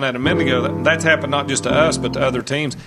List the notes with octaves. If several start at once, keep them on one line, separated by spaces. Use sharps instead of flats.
G2 E3 G#3
C2 C3 F3 A3